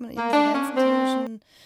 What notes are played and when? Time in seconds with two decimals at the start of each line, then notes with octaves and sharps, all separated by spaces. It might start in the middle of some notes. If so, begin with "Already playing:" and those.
0.16 A#3
0.32 D4
0.54 C#4
0.76 C4